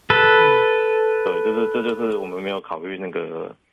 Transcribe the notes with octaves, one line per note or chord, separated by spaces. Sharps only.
A4 B4